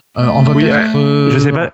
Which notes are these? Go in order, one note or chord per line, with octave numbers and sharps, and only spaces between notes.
A3